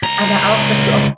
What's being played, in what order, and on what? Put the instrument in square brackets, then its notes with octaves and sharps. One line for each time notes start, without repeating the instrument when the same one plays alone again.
[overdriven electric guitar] C#2 A#5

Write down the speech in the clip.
aber auch, dass du auf